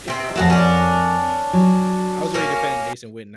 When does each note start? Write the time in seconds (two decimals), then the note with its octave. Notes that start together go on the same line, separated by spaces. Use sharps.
0.08 C3 C4
0.36 F2 C#3 F#4 A#4 E5 A5
0.50 C#4 D4
1.53 F#3
2.34 A#3 C#4